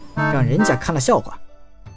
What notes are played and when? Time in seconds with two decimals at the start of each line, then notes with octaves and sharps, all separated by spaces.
0.16 D3 A3 D#4 A4
0.38 D3
0.58 C4 D#4 G4